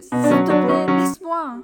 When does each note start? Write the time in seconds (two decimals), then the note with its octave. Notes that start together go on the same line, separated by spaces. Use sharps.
0.12 B2
0.24 D4
0.30 F#3 C#4
0.50 F#3 D4
0.63 B3
0.68 F#3 C#4
0.88 F#3 C#4